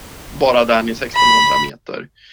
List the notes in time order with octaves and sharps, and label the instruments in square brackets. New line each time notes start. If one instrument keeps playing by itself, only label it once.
[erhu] B5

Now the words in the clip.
bara den i 1600 meter.